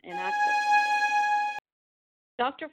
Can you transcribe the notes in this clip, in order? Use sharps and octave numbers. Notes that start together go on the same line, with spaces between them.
G#5